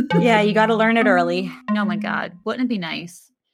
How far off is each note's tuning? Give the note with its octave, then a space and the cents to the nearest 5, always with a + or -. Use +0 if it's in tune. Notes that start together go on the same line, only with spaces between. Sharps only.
F3 -25
B3 +35
G#3 +15